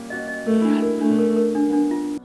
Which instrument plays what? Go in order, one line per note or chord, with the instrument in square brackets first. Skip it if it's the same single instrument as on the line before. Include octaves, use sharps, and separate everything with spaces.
[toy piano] D#5
D#5
[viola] A3 [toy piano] A#4
[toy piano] D4
A#4
[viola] A3 [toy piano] D4
[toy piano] A#4
A#4
D4
D4
F4